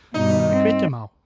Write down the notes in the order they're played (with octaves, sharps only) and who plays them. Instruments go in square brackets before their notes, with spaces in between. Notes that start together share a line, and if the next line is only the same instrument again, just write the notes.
[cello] G2 B2 [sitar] D#4
[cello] C4